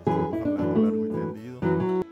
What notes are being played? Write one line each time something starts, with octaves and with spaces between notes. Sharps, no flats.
F#2 E3 G#4
G#4
E4
D4
F#2 E3 D4
A3
F#2 E3
F#2 E3 F#3
F#3